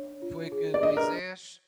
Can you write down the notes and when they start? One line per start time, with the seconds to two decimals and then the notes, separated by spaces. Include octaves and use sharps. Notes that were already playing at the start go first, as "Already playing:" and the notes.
Already playing: D4 C#5
0.22 F4
0.52 G#4
0.74 D5
0.83 D4 D#5
0.97 A#4